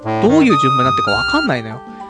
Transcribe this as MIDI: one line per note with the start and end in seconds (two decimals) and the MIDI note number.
0.05 0.26 45
0.28 0.43 51
0.50 1.05 87
1.07 1.46 89